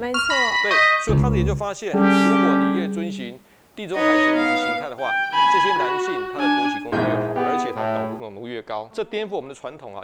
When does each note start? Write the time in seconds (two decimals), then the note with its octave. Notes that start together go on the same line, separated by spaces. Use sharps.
0.14 C#6 F6
0.30 B5 A#6
0.71 D#5 C#6 G6 B6
1.09 C#2
1.93 D3 G3 C#4 G4 G#4
3.95 D#4 B4 C#5 D#5
4.34 B3 F5
5.00 G5
5.33 G#5 B5
5.79 F#4
6.37 D4 G#5
6.92 A#1 G#2 B2 E4 G#4 G5
7.36 B3 G4
7.76 A2